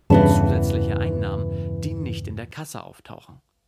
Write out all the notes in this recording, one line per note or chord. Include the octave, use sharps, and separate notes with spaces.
E2 G2 C#3 E3 B3 A5